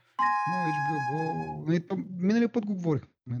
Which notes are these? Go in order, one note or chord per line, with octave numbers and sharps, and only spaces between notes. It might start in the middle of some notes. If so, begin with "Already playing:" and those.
G#5 C6 A#6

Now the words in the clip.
Но HBO Go... Нали, миналия път го говорихме.